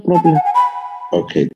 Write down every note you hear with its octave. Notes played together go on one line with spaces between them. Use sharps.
A5
G#5
F#5
G#5
B5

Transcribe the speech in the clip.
problem. Okay,